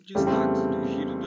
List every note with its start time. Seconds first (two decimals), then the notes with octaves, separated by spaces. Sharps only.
0.15 F2 C#3 E3 G3 A3
0.27 C4
0.32 A3 B3